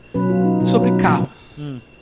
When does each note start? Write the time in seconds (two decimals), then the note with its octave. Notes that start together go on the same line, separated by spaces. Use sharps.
0.14 B2 F#3 C#4 B4
0.30 F4
0.44 D#4
0.60 B2 F#3 C#4 F4
0.82 B4
1.05 A#2 F3 A#3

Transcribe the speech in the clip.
sobre carro.